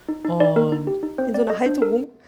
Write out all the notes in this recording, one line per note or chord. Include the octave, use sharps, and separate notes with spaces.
D#4
D#4
D#4 D5
A#3 A#4
D#4
G4
D#4
C4 C5
C4 D5
A4 D#5
D4 C5
A4 A#4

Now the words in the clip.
Und In so einer Halterung.